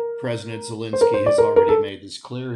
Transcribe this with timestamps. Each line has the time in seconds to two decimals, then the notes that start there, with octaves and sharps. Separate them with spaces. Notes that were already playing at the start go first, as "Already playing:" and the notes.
Already playing: A#4
0.93 C5
1.01 A#4
1.14 C5
1.26 D5
1.38 A#4
1.56 A#4
1.69 A4